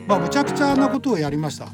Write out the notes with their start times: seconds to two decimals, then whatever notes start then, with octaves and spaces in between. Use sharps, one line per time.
0.09 C#2 C#3 G#3 C#4
0.44 D#2 C#3 F#3
0.77 C#3 G#3 C#4 D#5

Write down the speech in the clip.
まあ、むちゃくちゃなことをやりました。